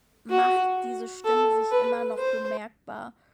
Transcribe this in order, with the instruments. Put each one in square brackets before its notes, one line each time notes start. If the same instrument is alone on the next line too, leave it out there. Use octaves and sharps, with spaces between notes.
[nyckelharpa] F#4
A4
B4
C5